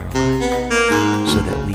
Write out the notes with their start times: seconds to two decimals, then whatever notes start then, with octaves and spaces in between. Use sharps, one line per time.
0.14 C3
0.41 B3
0.70 A#3
0.90 G#2
1.26 D2
1.49 C#3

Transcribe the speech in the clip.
our life, so that we